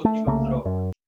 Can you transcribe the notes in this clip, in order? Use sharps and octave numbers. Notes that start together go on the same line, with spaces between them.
A3
C2 C#3 A3 A#3
F#2